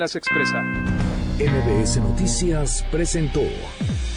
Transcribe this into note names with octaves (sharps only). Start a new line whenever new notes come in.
B1 C5
A#2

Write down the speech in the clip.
las expresa. MBS Noticias presentó